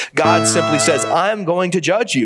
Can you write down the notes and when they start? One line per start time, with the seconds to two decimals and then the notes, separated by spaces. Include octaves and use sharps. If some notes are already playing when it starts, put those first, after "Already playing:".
0.24 A2 E5
0.55 E5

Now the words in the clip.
God simply says, I'm going to judge you.